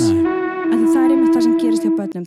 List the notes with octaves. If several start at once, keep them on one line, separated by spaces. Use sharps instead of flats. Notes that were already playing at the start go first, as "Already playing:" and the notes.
Already playing: E4
F#4
E4